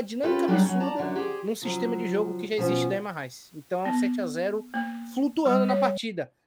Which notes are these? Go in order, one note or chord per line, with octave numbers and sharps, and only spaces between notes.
C4 C#4 F4 G4 A4 B4
F#3 G3 D4 D#4 G4 G#4
F#3 C#4
D5 A5 A#5
F#2 D3 F#3
G4 G#4 C5
C#3 F3 F#3
B2 F3 C#4 B4 C5
B3
A#3
G3
C#5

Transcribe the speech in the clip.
dinâmica absurda, num sistema de jogo que já existe da Emma Rice. Então é um 7 a 0 flutuando na partida.